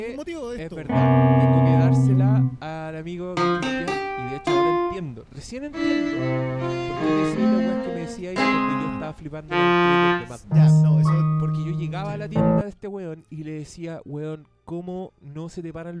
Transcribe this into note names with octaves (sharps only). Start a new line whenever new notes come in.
F#2 C3 B3
F3
C4
G4
F4
D4 E4
C3
F4
D#3 G#4
A3 C4
A#3
G#3 C4 G#4
F3
D#3
C#6 D#6 B6
A1